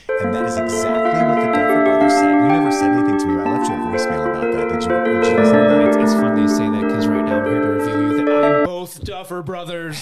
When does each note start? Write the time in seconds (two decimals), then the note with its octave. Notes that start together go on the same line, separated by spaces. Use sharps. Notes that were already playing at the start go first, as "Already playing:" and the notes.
0.09 A4 C5
0.24 A#3
0.40 F4
0.57 A#3 E5
0.72 A4
0.89 A#3
0.95 E5
1.05 F4 F5
1.19 A#3 F5
1.29 E5
1.37 A4
1.53 D4 E5
1.69 G4
1.86 G4
2.01 D4 F5
2.17 D4
2.34 G4
2.49 G4 G5
2.66 D4
2.81 D4
2.98 G4
3.13 G4
3.29 D4
3.45 A#3 A5
3.62 F4
3.69 G5
3.77 A#3
3.93 A4 C5
4.10 A#3
4.26 F4
4.42 A#3 A#4
4.58 A4
4.73 A#3
4.90 F4 C5
5.05 A#3 A4
5.22 A4 A#4
5.38 A3 D5
5.54 D4 D5
5.70 A3 A#4
5.86 G4
6.02 A3
6.19 D4
6.34 A3
6.51 G4
6.67 A3
6.82 D4 A#4
6.99 A3
7.15 G4
7.31 D4 C5
7.46 A4
7.63 A4
7.79 D4
7.95 D4
8.11 A4
8.27 A4 D5
8.43 D4 E5